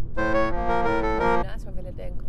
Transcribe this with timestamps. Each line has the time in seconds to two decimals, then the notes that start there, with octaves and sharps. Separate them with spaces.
0.17 A2 C5
0.34 C#5
0.51 F3 A#3
0.69 A#4
0.85 A2 A#4
1.02 A4
1.19 F3 A#3 A#4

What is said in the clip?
Over na zou willen denken.